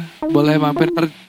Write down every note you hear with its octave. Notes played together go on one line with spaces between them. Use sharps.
D#4
E4
D4
C#4
F4
E4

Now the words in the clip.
boleh mampir